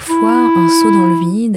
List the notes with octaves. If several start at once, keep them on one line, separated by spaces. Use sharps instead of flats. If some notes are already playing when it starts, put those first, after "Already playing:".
E4